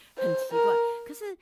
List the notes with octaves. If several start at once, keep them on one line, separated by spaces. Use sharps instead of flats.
C5
A#4